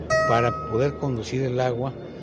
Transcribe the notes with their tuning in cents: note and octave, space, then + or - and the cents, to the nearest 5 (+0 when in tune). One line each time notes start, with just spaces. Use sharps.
D#5 +40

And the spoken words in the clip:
para poder conducir el agua